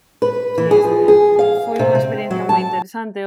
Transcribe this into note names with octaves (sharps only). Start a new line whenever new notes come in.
B4
E3
G#4
F3
G#4
F5
C3
C4
F#3
A5